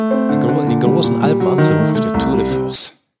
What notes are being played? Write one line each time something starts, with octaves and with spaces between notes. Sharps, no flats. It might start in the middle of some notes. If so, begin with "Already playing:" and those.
Already playing: A3
C4
D3
D3
A#2
G3
A#2
G3
F#3
D#3
A3
A3
C2
G3
C3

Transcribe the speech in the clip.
in, gro in großen Alpen anzurufen. Auf der Tour de Force.